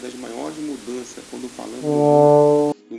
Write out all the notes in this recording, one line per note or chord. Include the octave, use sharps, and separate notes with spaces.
D3